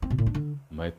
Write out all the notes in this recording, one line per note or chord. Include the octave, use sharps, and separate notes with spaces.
C4
B2
A2
D4
D3